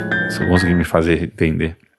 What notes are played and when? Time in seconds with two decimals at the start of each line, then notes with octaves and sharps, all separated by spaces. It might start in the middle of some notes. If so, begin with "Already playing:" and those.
Already playing: A2 F3 G#3 F#6 G#6
0.11 G6 A6
0.41 A#6
0.56 G#6 A#6